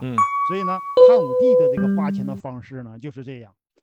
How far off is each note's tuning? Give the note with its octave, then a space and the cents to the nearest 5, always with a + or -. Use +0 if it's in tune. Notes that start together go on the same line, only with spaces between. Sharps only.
C#6 +30
B4 +30
G3 +10